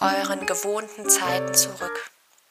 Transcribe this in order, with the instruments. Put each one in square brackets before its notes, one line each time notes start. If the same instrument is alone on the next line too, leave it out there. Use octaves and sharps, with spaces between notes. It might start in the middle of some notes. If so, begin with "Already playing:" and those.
[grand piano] G3 C#4 D4
G#4 D#7
[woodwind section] G#3 G4 [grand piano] C#4
[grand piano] C3 C#5 A6 [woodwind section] A4 D5
[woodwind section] D4 A#4 [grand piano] D6 G#6